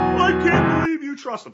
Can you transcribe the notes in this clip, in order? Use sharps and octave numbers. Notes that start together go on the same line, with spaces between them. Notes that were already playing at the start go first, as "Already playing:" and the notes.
Already playing: E2 B2 F#3 G#5
F2 C3 E3 G#3